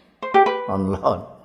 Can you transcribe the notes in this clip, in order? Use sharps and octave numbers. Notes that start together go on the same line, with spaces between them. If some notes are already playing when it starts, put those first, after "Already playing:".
C5
G4
B4